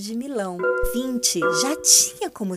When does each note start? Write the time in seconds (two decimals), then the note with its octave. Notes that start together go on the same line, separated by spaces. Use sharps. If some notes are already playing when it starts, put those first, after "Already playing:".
0.59 F#4 B4
1.42 D#4 F#4 B4 D6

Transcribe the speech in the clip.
de Milão. Vinci já tinha como